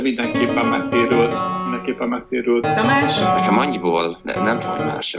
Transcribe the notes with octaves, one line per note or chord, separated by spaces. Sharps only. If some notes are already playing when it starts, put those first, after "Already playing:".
D#4
C#4
D#4
C#4
C#4
D#3
F#3
D#3
C#3
D#3
G#3
F#3
F#3
D#3
F#3
D#3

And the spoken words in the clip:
mindenképpen megtérült mindenképpen megtérült. Tamás? Nekem annyiból, ne, nem tudom, hogy más-e